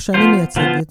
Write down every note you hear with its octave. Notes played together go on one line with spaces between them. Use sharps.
F3 B3 F4 C5
F3 B3 F4 C5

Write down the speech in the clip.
שאני מייצגת